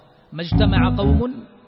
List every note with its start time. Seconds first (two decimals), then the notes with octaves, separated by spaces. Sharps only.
0.52 A1 F#2
0.74 G#1 B3
1.02 D#2 C#3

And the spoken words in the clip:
ما اجتمع قوم